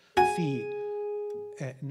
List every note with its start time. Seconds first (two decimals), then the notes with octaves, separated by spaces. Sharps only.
0.17 F#4 G#4 G#5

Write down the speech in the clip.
في آه،